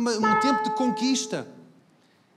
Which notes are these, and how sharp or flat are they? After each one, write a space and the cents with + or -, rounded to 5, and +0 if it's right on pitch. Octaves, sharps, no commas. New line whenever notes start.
A4 -35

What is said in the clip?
um tempo de conquista.